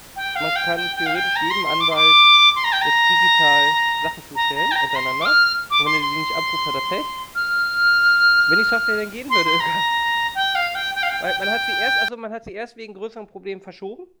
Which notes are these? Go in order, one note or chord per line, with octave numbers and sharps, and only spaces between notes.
G5
F5
G5
G5
G5
F5
G5
A#5
C6
C6
D6
C6
D6
C6
A#5
G5
A#5
A#5
A#5
G5
A#5
A#5
C6
D6
F6
D6
C6
C6
F6
C6
C6
A#5
G5
F5
G5
G5
F5
G5
G5
G5